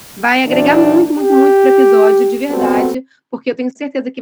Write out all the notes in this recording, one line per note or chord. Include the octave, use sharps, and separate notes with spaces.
A#2 E3 F#3 D4
G4
G3 B3 C4 F#4 A4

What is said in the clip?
vai agregar muito, muito, muito para o episódio, de verdade, porque eu tenho certeza que